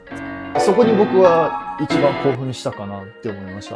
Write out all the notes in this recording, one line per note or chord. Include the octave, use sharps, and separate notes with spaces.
F#1
F4 A4 B4 D5 F#5
B2 F3 C4
G#5 A#5 C#6 D6 E6 G#6
C2 F3 D4 E4 B4 C7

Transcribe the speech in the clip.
そこに僕は一番興奮したかなって思いました。